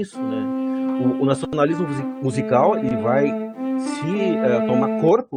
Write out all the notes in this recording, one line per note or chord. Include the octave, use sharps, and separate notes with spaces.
C4
D4
C4
A3
C4
D4
A3